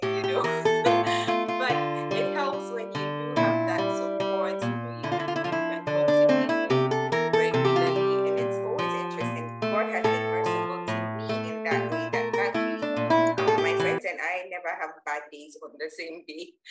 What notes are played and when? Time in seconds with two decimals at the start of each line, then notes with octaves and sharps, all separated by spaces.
0.02 A2 G4
0.24 G4
0.44 E3 A#4
0.65 A4
0.86 A2 F4
1.07 F4
1.27 A3 F4
1.48 F4
1.69 D3 F4
2.11 G3
2.53 G3
2.95 D3
3.36 A#2 E4
3.78 G3
4.20 G3
4.62 A#2
5.03 D3 E4
5.12 F4
5.20 E4
5.28 F4
5.36 E4
5.44 F3 F4
5.52 E4
5.87 D3 D4
6.08 D4
6.29 A3 C4
6.49 E4
6.70 C3 G4
6.91 A4
7.12 E3 A#4
7.33 A4
7.54 C3 A4
7.65 G4
7.76 F4
7.87 G4
7.96 G3
8.37 A#2
8.79 F3
9.20 A#2
9.62 A3
10.04 A2 A4
10.46 F3
10.88 A2
11.29 A3
11.71 A#2 G4
11.92 E4
12.13 A3 A#4
12.33 A#4
12.54 A3 E4
12.82 D4
12.96 A#2
13.10 E4
13.38 A2 G4
13.47 A4
13.58 G4
13.80 E3